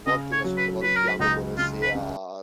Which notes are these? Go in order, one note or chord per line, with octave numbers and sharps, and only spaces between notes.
C#3 D#5
C#5
F#3
B4
F#3 B4
A#4
B4
C#2 D#4
C#3 F4
B4
C#3